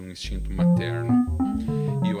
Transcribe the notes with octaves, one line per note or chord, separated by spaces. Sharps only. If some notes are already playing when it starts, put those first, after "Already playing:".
G#1
F3
A#2
B3
D#2
C4
C2
D3
C#3
F#3